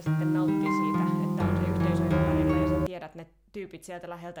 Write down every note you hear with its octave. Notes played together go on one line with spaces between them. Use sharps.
D#3
G3
C6
F3
F#1
E3
D#2
C#5